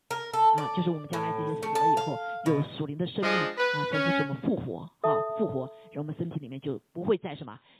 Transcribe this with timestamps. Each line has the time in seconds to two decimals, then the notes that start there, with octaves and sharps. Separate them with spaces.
0.11 A#4
0.34 A4
0.58 D5
1.13 A2
1.63 A3
1.75 A5
1.97 F5
2.46 B2
3.23 F3 G#3 D4 D#5
3.58 B4
3.92 C#4
5.04 A4 E5 A5 D#6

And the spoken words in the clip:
啊，就是我们将来这些死了以后有属灵的生命啊，神会使我们复活哈，复活，然后我们身体里面就不会再什么